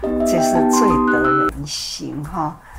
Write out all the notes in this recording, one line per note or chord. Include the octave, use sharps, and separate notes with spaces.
B3 D#4 G4 D#5
E5
G5
B3 D#4 G4 A5
C6
D#6
D#4 G4 F#6
E6